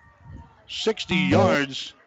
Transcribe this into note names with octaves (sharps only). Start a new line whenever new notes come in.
F#3
G#2 F#3 G3 A#3